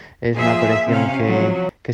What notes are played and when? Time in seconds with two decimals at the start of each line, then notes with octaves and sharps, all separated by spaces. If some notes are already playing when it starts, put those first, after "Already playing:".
0.35 F3 A#3 G#4 E5
0.88 C3 C#4 F5
1.26 F3 F#3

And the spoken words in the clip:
es una colección que, que